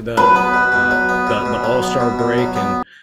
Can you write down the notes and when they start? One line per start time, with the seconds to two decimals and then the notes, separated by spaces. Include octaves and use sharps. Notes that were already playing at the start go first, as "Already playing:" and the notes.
0.17 F#3 B4
0.36 B3
0.54 B2
0.72 B2
0.91 F#3
1.09 B3
1.27 B2
1.45 B2
1.64 F#3
1.82 B3
2.00 B2
2.19 B2
2.38 F#3
2.56 B3